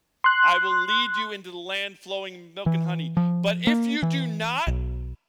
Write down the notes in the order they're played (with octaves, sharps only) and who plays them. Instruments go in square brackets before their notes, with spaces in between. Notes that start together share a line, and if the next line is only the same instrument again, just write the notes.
[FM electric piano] C6 F#6
[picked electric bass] E3
F3
A#3
E3
B1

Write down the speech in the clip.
I will lead you into the land flowing milk and honey. But if you do not,